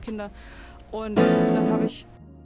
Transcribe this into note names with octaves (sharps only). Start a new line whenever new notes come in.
E3 F3 A3 B3 C#4